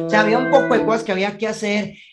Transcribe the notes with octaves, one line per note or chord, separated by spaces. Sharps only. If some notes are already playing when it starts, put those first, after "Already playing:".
Already playing: E3
C5
C5
B4
D4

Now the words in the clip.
O sea, había un poco de cosas que había que hacer